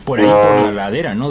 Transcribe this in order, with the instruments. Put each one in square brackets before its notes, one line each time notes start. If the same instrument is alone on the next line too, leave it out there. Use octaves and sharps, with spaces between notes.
[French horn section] G#2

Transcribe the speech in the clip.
por ahí por la ladera, ¿no?